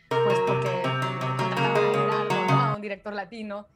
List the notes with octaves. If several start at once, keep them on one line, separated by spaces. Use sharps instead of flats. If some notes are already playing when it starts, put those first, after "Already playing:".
C3 A#4
F#3
C3
F#3
C3 C4
F#3
C3
F#3
C#3 A#3
G#3
C#3
G#3
F#3
C#3